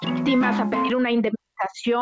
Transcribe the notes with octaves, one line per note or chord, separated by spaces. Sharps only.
E3 F#3 B3
C5
G#3 C#4 F4 G#5 A5
A#3 C4 A4 F5 C6